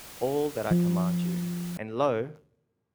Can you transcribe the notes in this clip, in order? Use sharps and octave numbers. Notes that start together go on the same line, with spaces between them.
F3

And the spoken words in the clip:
all that I command you. And lo,